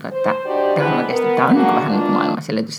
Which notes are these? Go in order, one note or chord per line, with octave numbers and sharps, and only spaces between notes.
C5
D4 D#4 F#4 G4 C5 D5
G#3 B3 C4 D4 E4 B4
B3 A#4
D3 F#3 G#3 A#3 D4 F#4
D#3 E3 A#3 D4 F4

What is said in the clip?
kuin, että tämä on oikeasti, tämä on niin kuin vähän niin kuin maailmanselitys,